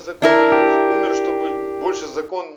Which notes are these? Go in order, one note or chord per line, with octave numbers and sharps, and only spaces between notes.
D4 E4 A#4
G4